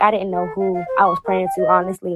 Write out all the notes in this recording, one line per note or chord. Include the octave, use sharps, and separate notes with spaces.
A4
F5
F5
C5
C#6
A#4
G5
D#5
F#4